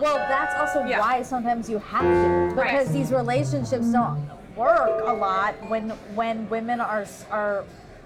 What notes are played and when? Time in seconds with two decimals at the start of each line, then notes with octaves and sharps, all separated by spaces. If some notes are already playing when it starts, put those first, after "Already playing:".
0.15 C#5 D5 F#5 G#5
2.00 F2
2.86 D#3
3.10 C#3
3.36 C3
3.61 A2
3.76 A#3
4.00 D3
4.65 E5
4.87 A4
5.07 G5
5.34 F#5
5.62 A5